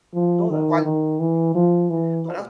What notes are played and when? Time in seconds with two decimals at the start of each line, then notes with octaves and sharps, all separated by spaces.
0.14 F3
0.50 D#3
0.85 D#3
1.20 E3
1.55 F3
1.90 E3